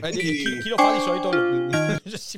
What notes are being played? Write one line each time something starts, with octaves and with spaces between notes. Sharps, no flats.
B6 D7
G6
D4 C5 G5 G#5 C#6 D6
F4
D#3 F6 G#6 D7